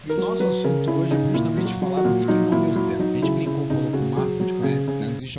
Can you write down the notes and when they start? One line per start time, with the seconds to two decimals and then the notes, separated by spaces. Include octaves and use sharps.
0.09 A#4
0.17 F#3
0.40 F#3 B4
0.64 C#3 A#4
0.87 C#3 E4
1.11 C#3 D#4
1.34 A#2 E4
1.57 F#3
1.66 F#4
1.82 F#3
1.97 F#4
2.04 A#2
2.28 F#3 D#4
2.52 A#2 E4
2.75 F#3 E4
2.99 F#3 D#4
3.22 C#3 E4
3.46 C#3 E4
3.70 C#3 D#4
3.93 C#3 F#4
4.16 F#3 G#4
4.40 F#3
4.63 C#3
4.88 C#3